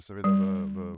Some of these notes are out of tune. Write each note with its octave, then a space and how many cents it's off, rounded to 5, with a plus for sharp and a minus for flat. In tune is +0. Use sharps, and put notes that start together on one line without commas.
G3 +0